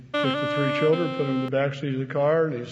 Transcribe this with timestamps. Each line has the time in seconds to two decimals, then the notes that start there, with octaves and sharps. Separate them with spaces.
0.14 D4
0.25 C4
0.35 D4
0.93 C4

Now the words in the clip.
took the three children, put them in the back seat of the car, and he